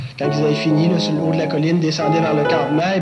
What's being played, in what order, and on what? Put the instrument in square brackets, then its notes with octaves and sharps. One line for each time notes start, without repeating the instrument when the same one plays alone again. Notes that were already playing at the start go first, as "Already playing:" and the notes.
[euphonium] A2 [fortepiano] F#4
[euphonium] G#2
F#2
[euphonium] A2 [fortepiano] G#4
[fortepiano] A4
[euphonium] B2 [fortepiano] B4